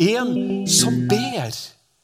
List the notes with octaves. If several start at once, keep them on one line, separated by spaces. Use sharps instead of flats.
B3
G3
G3
E3
B2
F#5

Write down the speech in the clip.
en som ber.